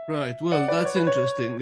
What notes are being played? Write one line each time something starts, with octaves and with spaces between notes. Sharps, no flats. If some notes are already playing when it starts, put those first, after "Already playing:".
Already playing: E5
D5 F#5
B4 D5
C#5
B4
C#5